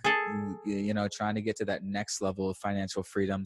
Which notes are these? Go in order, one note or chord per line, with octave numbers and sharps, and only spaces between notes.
G#4 A4